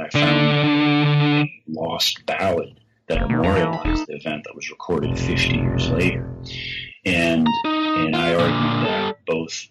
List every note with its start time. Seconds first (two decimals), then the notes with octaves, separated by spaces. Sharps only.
0.15 D3 D4
3.15 F1 A#3
3.29 B2
3.44 F2 A3 B4 A#5
3.56 E3
3.73 B5
3.85 E1 D#4 A4 A5
5.02 F1 B1
7.47 A#5
7.65 D#4
8.14 F4
8.39 A#2 D3
8.85 G3 A4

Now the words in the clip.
I found a lost ballad that memorialized the event that was recorded 50 years later. And, and I argued that both